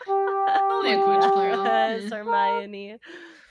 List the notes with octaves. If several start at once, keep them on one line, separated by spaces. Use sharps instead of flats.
G4
A#4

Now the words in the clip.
Only a Like, Quidditch player. like, yes, eh. Hermione.